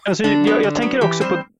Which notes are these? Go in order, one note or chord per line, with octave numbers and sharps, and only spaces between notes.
D3 D4
F#3 B3
D3
F#3 B3
E3 G4
G3 C4 C5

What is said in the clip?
Alltså, jag, jag tänker också på